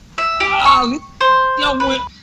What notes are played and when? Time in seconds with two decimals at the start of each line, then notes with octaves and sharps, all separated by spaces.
0.18 E5
0.40 G4
0.65 C#6
1.21 C5
1.80 B4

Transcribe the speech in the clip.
ali tem alguma